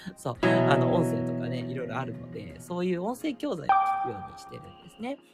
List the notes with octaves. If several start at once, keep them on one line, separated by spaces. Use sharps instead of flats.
B2 E3 F#3
G5 D6